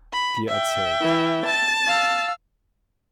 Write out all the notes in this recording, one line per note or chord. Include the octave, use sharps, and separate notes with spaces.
B5
E5 G5
E3
A5 A6
F5 E6